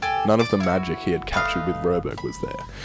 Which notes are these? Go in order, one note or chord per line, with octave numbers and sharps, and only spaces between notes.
G4 A4 G#5
D5 D6
E4 F#4
A3 B4 D#5 F5
B5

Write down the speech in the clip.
None of the magic he had captured with Rerberg was there,